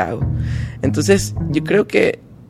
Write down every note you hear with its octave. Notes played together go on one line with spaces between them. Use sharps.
F#1 D2 A#2 D#3
G#2
F#1 E3
D#3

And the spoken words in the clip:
hago? Entonces, yo creo que